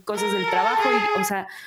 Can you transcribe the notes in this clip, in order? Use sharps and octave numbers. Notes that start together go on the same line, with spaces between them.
A#4
A4
G#4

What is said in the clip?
cosas del trabajo y, o sea,